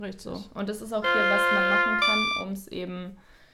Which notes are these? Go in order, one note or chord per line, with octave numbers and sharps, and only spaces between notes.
F4 C5
D6